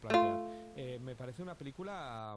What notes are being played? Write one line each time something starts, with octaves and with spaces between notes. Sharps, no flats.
A3 F4